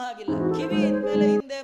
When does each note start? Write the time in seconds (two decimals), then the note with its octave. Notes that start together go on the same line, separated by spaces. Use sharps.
0.28 G#2 E3 C4 G#4
0.38 F#4
0.50 A4
0.59 C5
0.69 D#3 G#3 D#4 C5
0.80 C#5
0.91 C5
1.02 G#4
1.13 D#3 G#3 D#4